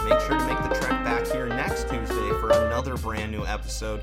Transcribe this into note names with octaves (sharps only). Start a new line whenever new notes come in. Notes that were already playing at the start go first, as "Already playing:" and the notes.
Already playing: A4
D#5
D#4
G4
C5
C4
A#4
D#5
G4
A#4
C4
F#4
A4
D5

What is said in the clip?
Make sure to make the trek back here next Tuesday for another brand new episode